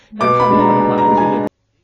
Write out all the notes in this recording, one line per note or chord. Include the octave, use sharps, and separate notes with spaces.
B2 D6
B5
G#3 D4
A#5
B2
A#5
G#3 D4
G#5